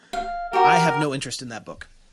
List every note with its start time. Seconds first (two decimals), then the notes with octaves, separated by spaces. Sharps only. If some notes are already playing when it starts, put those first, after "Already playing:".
0.13 F5
0.53 F#4 G4 A#4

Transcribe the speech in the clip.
I have no interest in that book,